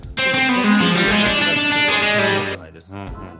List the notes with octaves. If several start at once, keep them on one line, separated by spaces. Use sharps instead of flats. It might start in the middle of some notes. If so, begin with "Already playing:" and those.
C4
C4
B3
G#3
F3
G3
G#3
D4
D4
D4
D4
G#3
G#3
G3